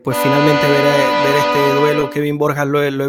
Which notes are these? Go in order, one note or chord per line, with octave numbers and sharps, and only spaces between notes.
B3 D4 B5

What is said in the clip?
pues finalmente ver, ver este duelo. Kevin Borjas lo he,